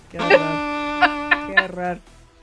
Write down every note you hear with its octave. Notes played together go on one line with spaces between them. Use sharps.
D4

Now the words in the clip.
Qué horror. Qué horror.